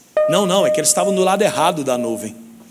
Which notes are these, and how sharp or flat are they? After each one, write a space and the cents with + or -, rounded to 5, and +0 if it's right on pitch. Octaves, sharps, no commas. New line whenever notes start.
D#5 -25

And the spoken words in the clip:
Não, não, é que eles estavam do lado errado da nuvem.